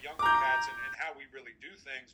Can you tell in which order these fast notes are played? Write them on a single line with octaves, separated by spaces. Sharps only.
D6 A#5 G6